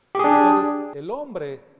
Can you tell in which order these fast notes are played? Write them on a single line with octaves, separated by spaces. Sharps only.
G4 G#4 D4